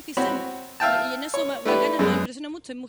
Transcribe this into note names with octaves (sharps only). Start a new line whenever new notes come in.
C4 F#4 C#5 B5
E5 F5 G5 A5
C#5
A3 D4 E4 G4 B4
F#2 G#3 B3